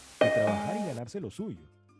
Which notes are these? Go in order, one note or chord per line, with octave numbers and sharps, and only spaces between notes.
D#5
G#3